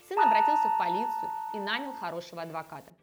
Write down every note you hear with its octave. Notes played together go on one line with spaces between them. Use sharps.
A5 A#5 D#6 F#6